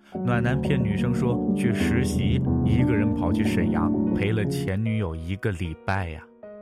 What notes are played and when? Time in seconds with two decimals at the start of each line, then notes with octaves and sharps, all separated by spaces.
0.15 F#3
0.31 D2
0.48 D2
0.65 F#3
0.80 F#3
0.98 A#3
1.14 D2
1.31 D3
1.47 G3
1.64 G3
1.79 E2
1.96 E2
2.13 F1
2.30 F1
2.46 E2
2.62 F1
2.79 D4
2.96 A#3
3.12 D4
3.29 A2
3.45 F#3
3.61 A2
3.79 D4
3.94 F#3
4.11 F3
4.28 F3
4.44 C#3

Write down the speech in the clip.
暖男骗女生说去实习，一个人跑去沈阳陪了前女友一个礼拜呀。